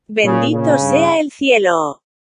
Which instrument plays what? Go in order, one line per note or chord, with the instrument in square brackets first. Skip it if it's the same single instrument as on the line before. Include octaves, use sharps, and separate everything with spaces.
[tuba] A#2 [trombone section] C#3
[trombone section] C#3
[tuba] G2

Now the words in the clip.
Bendito sea el cielo.